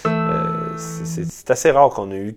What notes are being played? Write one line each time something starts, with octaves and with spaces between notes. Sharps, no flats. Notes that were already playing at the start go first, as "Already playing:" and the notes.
E3 A3 E6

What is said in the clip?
euh, c'est assez rare qu'on ait eu.